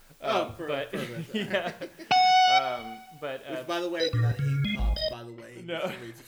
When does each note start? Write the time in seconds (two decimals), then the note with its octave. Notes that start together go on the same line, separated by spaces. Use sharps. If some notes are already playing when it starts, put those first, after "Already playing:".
2.12 F#5
4.00 B4
4.13 A#2
4.39 C#3
4.65 G#3
4.79 G#1
4.96 D#5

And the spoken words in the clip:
Oh, Um, per- but perfect. yeah, um, but uh, Which, by the way, I do not hate cops. By the way, No.